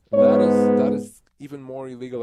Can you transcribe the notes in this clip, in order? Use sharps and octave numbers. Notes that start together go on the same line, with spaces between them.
G#2 G#3 B3 C#5